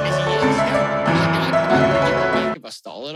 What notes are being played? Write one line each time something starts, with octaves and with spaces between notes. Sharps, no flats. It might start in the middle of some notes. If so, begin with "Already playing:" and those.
Already playing: D2 D3 A3 D5
C#5
A4
C#2 C#3 G#3 A4
E5
D5
G#1 F#2 E3
E5
D2 C#3 F#3 A3 F#5
E5
C#5
B4
C#5
F#3 A3 E5